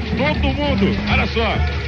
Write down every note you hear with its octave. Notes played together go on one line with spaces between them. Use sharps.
A2 F3 F#3 A#3
F#1 C#2
F3 G3
G#1 D#3 G#3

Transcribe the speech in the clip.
todo mundo. Olha só.